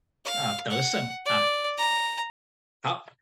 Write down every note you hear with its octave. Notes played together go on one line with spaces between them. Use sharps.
F5
F#5
D5
A#5